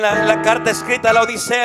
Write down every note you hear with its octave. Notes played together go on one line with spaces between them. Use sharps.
D#2 E4 A4 G#6 A#6
D#6 F6 C#7